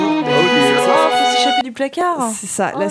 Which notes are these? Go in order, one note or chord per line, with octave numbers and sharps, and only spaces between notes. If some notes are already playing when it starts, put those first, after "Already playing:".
Already playing: D#4
B3 G#4 B4
C#5
F#5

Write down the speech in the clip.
Oh c'est- c'est- Oh, faut s'échapper du placard C'est ça, Oh la non.